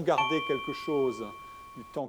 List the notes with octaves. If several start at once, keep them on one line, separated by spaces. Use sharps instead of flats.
A5 C#6 D7 G7